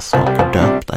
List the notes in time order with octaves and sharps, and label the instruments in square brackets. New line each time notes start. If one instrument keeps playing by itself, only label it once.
[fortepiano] C2 [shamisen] F3
[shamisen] G3
F3
[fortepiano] C3 G3 D4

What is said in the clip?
saker döpta